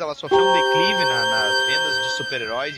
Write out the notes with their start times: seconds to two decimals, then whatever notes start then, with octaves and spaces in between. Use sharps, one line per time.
0.31 G4 C5 A#5 C#6 G6